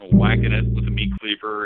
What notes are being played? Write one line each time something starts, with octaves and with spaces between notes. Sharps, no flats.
A#1 G3